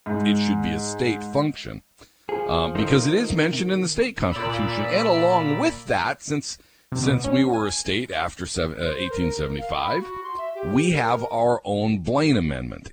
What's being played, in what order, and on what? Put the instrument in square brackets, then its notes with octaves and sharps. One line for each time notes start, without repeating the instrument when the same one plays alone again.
[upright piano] G#2
[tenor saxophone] F3 [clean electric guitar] G#4
[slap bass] D#3 [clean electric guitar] D#4 A4 C5
[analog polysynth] A#2 B5 [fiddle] D5 E6
[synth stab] C3
B2
C#4
G#5
[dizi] C5
A#4
F5
B5
F#4
C6
E5
G4
A#4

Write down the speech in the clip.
it should be a state function um, because it is mentioned in the state constitution. And along with that, since since we were a state after seven, uh, 1875, we have our own Blaine Amendment.